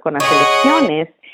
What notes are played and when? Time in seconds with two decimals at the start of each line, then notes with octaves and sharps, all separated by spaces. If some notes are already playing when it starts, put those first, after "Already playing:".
0.20 G#4 C#5 D#5 F#5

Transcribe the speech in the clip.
con las elecciones,